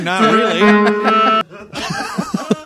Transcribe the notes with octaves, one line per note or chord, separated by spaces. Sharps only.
A3
G#3
A3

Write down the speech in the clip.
Not really.